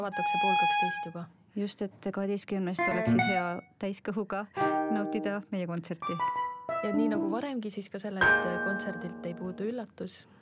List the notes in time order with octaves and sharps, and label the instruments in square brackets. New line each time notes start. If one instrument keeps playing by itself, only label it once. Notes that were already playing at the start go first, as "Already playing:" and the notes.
[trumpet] G#5
[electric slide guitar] F4
A3
A#2
F#5
[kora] D#3 G4
[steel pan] D6
B5
B5
E5
D4
E4
[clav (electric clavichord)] D#2 A#2 G#3 [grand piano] G6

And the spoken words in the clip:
avatakse pool kaksteist juba. just, et kaheteistkümnest oleks siis hea täiskõhuga nautida meie kontserti ja nii nagu varemgi, siis ka sellelt kontserdilt ei puudu üllatus,